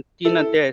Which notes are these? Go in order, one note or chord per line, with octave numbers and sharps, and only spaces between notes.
E4 A4